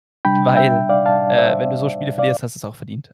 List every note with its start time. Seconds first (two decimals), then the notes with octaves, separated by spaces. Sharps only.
0.25 C3 G3 D4 G5 B5
0.57 E5 G5
0.89 D5 F5
1.06 F5 A5
1.38 C5 E5
2.19 D5 F5